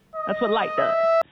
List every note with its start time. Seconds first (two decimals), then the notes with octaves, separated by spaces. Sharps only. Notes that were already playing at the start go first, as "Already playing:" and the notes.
0.15 D#5
0.78 E5